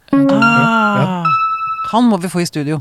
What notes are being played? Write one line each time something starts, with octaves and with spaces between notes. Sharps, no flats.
C#4
F6
E6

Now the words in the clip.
Ja. Ah, han må vi få i studio.